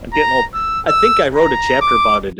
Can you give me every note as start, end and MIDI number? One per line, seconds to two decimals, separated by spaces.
0.13 0.45 82
0.54 0.80 88
0.88 1.21 88
1.35 1.77 82
1.81 2.16 86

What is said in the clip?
I'm getting old. I think I wrote a chapter about it